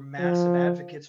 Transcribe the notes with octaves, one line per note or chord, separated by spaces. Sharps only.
F3